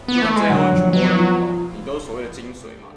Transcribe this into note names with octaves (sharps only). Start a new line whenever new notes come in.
B3
A3
G#3
D3 F#3
F2
F#3 B3
F3